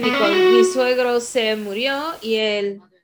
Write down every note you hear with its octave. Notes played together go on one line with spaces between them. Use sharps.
B3
C#4
E4
F#4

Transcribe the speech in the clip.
Nicole, mi suegro se murió y el